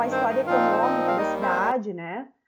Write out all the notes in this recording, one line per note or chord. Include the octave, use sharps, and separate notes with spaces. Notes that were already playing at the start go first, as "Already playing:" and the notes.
Already playing: G2 D#3
C4 C5
D#4 D#5
A#2 F3 C4 D#4 F4 F5
C5
D#4 D#5
F5
D#2 D#3 G3 D#4 D#5
C4 C5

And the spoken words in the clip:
a história econômica da cidade, né?